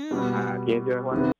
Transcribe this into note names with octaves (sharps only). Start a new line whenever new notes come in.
B2 G3 B3
C3 D#3 B3